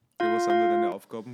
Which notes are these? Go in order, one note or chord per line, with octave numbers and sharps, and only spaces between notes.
F4 F5
F4 F5